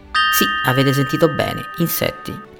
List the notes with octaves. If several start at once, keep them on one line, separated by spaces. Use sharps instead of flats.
D#6 G6 A6 A#6 F7 G7